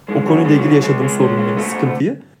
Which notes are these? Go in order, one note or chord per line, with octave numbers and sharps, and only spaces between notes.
F#2 G#3
D3 F#3
C#3 G#3
F#3
C#3
F#3
C#3 G#3
C#3 G#3
C#3 G#3
C#3 G#3
C#3 A3
D2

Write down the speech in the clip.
O konuyla ilgili yaşadığım sorunlu sıkıntıyı.